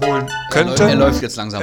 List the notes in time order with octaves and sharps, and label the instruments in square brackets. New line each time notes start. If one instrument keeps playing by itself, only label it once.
[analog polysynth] G#4 D#5 F5 B5
A5 F#6
F3
A2 D3 E3 A3 A#3
D2 B3 D4